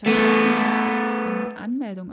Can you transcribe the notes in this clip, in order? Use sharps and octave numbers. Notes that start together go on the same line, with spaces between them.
A3 B3